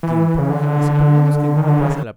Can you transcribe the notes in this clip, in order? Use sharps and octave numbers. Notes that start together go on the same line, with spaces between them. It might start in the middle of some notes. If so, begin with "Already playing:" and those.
E3
C#3
D3
D#3
D3
C#3